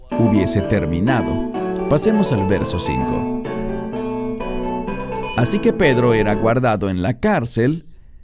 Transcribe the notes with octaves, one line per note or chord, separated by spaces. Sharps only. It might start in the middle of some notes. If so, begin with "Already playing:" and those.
B2 A3 D4
D4
E4
G3
D3
B2 A3 E4
A2 F#3 A3 F#4
G4
D3 F#3 A3 G4
A4
B4
A4
C3 E3 A3 B4
C5
B4
A4
B2 A3
C3 F#3 A3 A4
G4
B2 A3 A4
B2 F#3 A3 B4
A4
C3 G3 B4
B4
A4
B4
C3 E3 A3
D3 F#3 A3 A4
C3 F#3 A3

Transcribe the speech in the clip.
hubiese terminado. Pasemos al verso 5. Así que Pedro era guardado en la cárcel